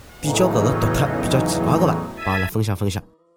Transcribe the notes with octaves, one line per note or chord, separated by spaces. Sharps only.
E2 A2 C#3 E3 F#3 D#4
E5 A5 G#6 B6 D#7